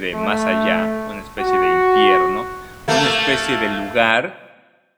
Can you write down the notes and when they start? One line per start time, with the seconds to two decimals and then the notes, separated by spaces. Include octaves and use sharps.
0.14 A3
1.39 F#4
2.88 A3 A#3